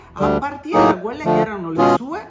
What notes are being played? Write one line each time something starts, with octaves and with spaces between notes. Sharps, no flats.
D2 D3 G3
A2 F#3 A#3 D#4 G#4
D3 F3 A3
B2 G#3 C#4 F4 G#4